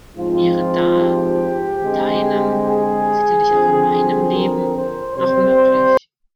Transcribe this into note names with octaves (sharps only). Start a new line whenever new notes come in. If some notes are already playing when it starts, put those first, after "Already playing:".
G#2 F3 C4 F4
G4
D3 G#3 C4
G#4
D3 F3 C4
A#4
C5
C3 G3 C4 C5